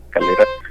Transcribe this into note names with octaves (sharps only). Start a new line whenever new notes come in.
C5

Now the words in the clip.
escalera